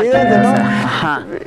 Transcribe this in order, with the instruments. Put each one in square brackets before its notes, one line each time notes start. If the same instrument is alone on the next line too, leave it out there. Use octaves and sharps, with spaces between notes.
[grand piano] B2 F5 A6 [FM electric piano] A3
[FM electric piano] C3 C4 [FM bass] G#3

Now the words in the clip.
evidente, O ¿no? sea, ajá.